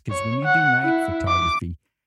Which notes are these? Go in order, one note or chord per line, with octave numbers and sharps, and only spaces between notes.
C#5
F#5
E4
D6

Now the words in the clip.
Because when you do night photography,